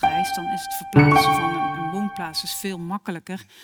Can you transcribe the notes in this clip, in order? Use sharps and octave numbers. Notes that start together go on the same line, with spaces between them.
G5
D3 C#7
G5 C#6